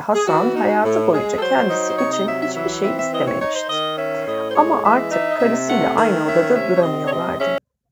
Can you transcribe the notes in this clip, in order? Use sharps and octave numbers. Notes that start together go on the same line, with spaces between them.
G#4
E3 F#4
D#4
A2
G#3 G#4
A4
F#3 C5
D#4
C5
C3 C#5
D#5
F#3 E5
E5
E3 E5
C4 E5
E5
E3 D#5
C#5
D#4 C#5
C5
D#3 D#5
C#4 E5
A2 D#5
C5
G#3 C#5
E3 E5
D#4 E5
D#5
C3 E5
A3 F#5
D#3
C#4 E5
C3 E5
C#5
C4 D#5
C#5
C3 D#5
C#4 E5